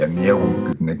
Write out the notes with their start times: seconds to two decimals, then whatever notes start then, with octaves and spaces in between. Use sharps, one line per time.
0.17 B2 B3 C4
0.40 G#2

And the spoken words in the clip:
Ernährung